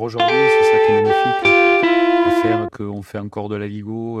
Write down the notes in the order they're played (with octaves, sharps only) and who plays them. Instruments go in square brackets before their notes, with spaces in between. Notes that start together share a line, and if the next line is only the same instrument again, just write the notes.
[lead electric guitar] F4
[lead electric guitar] G4 [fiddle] A4
[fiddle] G4
[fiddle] F4 [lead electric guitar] G4
[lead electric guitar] E4 [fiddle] F4